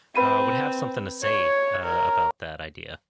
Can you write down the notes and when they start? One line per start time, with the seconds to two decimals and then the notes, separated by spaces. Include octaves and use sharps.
0.16 C4 B4 B5 D#7
1.23 C#5
1.85 A#4